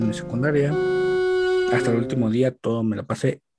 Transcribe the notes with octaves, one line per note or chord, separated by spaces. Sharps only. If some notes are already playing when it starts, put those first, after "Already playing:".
G1 F3
F#4
C3